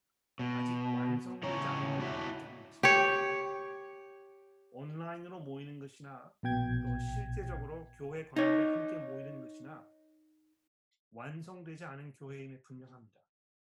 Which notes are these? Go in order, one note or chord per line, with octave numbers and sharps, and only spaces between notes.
B2
A2 C#3 C#4 C#5 A#5
D4 E4 F#4 E5
G4 C#5
A#1 B2 G5 G#6
D#4 C#5